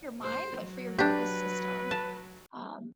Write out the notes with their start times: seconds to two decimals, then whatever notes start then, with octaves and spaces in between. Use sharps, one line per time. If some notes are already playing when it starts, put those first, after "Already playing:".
0.23 C5
0.63 F#3
0.98 D4 G4 B4
1.91 A5